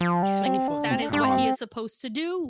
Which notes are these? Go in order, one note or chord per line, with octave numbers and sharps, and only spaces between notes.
F3
G3
C4
D4
C4
D4
D4
C4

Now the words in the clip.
He's so Like, fucking that is what he is supposed to do.